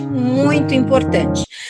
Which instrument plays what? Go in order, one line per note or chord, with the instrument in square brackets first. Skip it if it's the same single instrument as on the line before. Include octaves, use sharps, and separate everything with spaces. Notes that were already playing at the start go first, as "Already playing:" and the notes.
Already playing: [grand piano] C#3
[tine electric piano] A#2
F3 C#4
[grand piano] C#3
[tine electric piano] G#2 [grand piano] D#3
[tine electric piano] G#3 F4
[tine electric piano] F2 [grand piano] D#3
[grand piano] F3
[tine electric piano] C#3 G#3
[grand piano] C#4